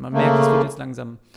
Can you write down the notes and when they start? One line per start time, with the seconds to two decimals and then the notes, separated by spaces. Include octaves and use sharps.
0.14 C#3 A3 A#3